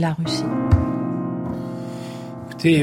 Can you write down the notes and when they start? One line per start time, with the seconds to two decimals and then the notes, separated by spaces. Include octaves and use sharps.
0.25 C2 D#4
0.44 A#2
0.51 C4
0.64 C2
0.76 D#4
0.83 F3
1.02 F3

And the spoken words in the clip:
la Russie. Écoutez,